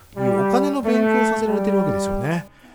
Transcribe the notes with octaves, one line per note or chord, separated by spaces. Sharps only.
G3
A3
G3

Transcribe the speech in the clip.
いうお金の勉強をさせられてるわけですよね。